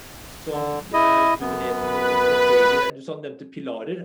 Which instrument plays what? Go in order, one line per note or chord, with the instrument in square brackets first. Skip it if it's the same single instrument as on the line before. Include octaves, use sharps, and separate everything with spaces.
[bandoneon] D3
E4 D#5
F#2 B3
[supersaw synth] B4